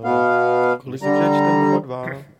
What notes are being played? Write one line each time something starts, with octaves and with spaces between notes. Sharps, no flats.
B2 B3 F5
D3 G3 A#5